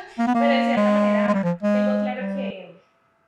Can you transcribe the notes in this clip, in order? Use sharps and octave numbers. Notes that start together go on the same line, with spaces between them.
A#3
B3
A#3
G#3
G#3
G3
F3
G#3
G3